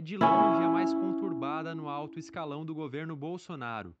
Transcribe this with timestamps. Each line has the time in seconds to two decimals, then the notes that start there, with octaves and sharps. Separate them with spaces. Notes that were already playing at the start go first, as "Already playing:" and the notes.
0.21 C#4 E4